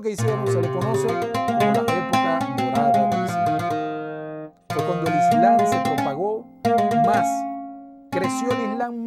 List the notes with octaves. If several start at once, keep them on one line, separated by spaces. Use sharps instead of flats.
A#2
C3
A#2
C3
C3
C#3
F3
A#3
C4
A#3
G#3
A#3
C4
C4
C#4
C4
A#3
G#3
F#3
F3
D#3
F3
D#3
F3
D#3
F3
A#3
G#3
C4
C4
C#4
A#3
G#3
A#3
A#3
C4
C#4
C#4
C4
C4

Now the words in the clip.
que hicieron, se le conoce como la época dorada del Islam. Fue cuando el Islam se propagó más, creció el Islam